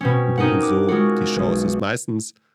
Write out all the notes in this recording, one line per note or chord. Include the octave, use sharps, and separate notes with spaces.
B2 C4 C#4
C4 C#4 D#4 F#4 A#4 F#5
D6
G#3 F4 F#4
B1